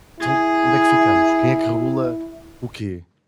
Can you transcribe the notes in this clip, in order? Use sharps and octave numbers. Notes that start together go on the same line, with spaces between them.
E4 G#4